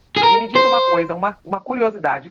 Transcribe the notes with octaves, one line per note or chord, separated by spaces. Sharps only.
G#4
A#4
C5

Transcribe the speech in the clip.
E me diz uma coisa, uma, uma curiosidade.